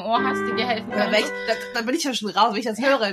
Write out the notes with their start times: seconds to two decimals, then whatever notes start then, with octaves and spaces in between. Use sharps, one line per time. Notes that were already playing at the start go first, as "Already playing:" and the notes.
0.16 G#1 G#2 G4 G6
0.51 G2 A#2
0.91 G3 B4 C5 F#5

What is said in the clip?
Ohr hast, die dir helfen Okay, dann, können. ich, da, dann bin ich ja schon raus, wenn ich das höre.